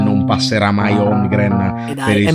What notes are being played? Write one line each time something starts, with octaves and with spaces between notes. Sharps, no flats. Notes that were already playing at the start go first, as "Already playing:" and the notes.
Already playing: C3
A2
A#2
A#2
B2
B2
A#2